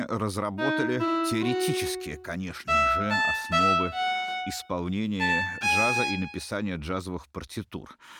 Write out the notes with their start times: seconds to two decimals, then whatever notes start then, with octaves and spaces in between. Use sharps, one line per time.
0.58 D#4
1.00 E4
1.42 F#4
2.68 E5
3.10 A5
3.52 E5
3.95 F#5
5.20 A5
5.63 G#5